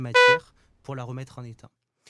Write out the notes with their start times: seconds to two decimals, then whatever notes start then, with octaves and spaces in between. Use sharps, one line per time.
0.15 B4